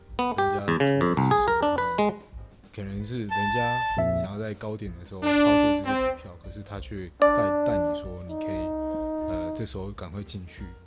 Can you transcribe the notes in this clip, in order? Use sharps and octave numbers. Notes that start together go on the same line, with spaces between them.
B3
G4
E2
C#3
F2
C2
G#4
A#4
D4
B4
G#3
A5
A#1 F2 E5
D4
C4
D4 D5
D#4